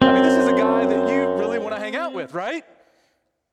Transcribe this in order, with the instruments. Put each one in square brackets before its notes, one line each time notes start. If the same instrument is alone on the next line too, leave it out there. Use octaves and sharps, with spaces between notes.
[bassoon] F#2 [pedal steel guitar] C4